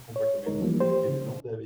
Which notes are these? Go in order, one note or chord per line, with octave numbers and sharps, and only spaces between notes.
C#5
D2 G#3 D#4 A#4
E3 F3 G3 A#3
G4 C5
C#3